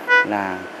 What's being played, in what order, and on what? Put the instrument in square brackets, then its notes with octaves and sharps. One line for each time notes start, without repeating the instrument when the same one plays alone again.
[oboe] B4